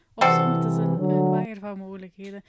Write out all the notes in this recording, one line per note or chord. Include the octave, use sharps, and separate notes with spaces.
C3 E3 G3 C4 F#4 A4
D3 F#3